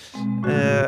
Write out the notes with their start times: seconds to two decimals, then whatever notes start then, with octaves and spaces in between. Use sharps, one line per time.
0.14 B2 G#3 C4
0.43 A2 F3 A3 C#4 F#4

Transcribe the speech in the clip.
Eh,